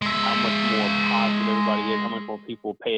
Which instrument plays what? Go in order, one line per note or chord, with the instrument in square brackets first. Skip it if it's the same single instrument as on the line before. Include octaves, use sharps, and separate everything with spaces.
[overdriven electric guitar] G#3 E5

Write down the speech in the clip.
how much more positive everybody is, how much more people pay